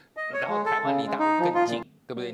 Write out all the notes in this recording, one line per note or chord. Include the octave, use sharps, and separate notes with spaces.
D#5
C#5
G#3
A4
C#3
G#3
D#4
F3
F4
A#2